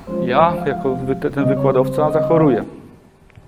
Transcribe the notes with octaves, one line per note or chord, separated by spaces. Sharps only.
F3 G#3 C#4 C5
C5
C5
F5
F5
C#3 G3 C4 D#5
C#5
C5
C5
D#5
D#5
F5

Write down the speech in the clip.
ja, jako ten wykładowca, zachoruję?